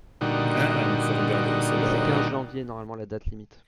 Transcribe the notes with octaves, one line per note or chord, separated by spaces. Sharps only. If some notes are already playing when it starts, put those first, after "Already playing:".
A#2 D3 G3 D#4 F#4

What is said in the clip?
Ah, il faut regarder. C'est c'est 15 janvier, normalement, la date limite.